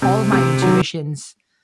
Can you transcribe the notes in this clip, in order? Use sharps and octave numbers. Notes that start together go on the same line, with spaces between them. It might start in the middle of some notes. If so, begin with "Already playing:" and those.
C3
C3
F#3